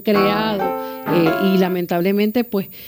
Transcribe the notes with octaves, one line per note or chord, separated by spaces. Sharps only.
D#2 E3 D#4 F#5 C#6 E6
C4 A4 G5
D#3 E3 G#3 A3 C#4 D4
E4 F4 C#5 F5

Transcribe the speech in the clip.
creado y lamentablemente pues